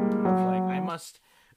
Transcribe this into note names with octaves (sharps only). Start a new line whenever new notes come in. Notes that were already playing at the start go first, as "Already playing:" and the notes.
Already playing: G3 G#3 A#3
F#3